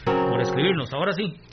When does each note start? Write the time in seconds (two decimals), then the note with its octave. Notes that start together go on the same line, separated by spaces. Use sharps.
0.06 C#3 F#3 C4 A#4 C#5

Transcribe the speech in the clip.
por escribirnos. Ahora sí,